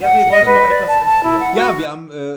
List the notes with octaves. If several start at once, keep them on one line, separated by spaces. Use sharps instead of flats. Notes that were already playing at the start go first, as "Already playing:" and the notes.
F#5
D#5
B4
D5
A5
A5
E4
F#5
F#4